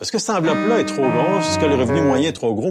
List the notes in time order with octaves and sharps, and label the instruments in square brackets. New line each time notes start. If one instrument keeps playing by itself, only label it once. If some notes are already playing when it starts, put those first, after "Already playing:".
[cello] G3 D#4
[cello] D3 E3 [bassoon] D#4
[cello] F#2
[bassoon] C#3